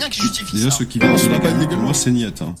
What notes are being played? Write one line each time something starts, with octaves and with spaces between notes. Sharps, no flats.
E6
A1 F#3 C4 G6 C7 D7